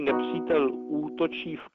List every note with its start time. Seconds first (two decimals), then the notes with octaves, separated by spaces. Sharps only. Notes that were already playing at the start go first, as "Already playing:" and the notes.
0.08 B3 D#4 F#4